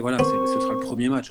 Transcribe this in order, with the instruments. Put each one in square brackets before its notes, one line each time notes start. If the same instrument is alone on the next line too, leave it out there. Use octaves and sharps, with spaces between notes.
[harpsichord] B3 [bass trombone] C4 [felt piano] A#4 C5 [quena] C#6